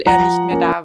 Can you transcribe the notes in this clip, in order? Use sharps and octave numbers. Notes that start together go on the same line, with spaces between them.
F3 F#5 A#5
A#3 C#4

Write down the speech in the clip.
er nicht mehr da